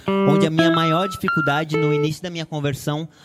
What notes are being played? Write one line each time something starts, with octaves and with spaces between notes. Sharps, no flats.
G3
E4
E6
F6
A4